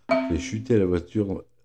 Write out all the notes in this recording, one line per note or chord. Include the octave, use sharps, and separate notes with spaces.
C4 E5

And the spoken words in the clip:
fait chuter la voiture